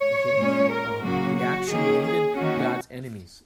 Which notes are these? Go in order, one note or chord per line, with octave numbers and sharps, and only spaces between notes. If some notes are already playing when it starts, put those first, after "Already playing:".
Already playing: C#5
A#2 G#3 C#4
A#4
C#3 F#3 A#3 F#4
F#4
D#3 A#3 C#4 G#4
G#4
D#3 A#3 C#4 F#4